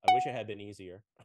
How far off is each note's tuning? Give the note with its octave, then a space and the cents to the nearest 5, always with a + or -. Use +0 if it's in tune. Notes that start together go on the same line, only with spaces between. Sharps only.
F#5 +0